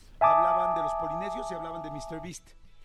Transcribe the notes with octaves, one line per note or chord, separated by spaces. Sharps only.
E5 G#5 A5 D6 D#6